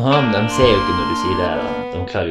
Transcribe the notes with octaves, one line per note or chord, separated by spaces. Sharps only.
A#3 D4
C6
B3